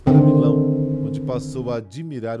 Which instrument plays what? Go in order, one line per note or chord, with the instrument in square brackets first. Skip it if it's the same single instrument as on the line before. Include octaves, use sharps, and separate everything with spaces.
[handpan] D3 D#3 C4